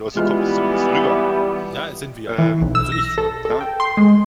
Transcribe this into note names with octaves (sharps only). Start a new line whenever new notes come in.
E3 G3 G#3 B3 F4 F6
E3
B1
E6
A#6
A4
A4
G5
C6
G#3